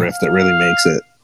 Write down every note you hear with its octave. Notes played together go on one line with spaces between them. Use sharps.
F5